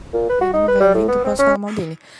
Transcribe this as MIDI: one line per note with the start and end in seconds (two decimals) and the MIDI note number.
0.13 0.27 46
0.29 0.37 71
0.41 0.49 66
0.54 0.63 63
0.68 0.78 71
0.80 0.92 55
0.94 1.05 45
1.08 1.20 59
1.24 1.33 60
1.39 1.53 61